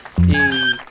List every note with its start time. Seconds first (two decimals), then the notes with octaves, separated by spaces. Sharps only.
0.18 F2
0.34 G#5
0.52 G6